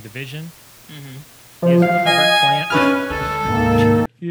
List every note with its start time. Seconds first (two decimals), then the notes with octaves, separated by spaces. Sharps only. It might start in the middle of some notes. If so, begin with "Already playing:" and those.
1.62 F3
1.82 F5
2.06 D#5 G#5
2.70 C#4 B4 F6
3.10 D2 A4
3.49 G#2 C3 D#3 A#3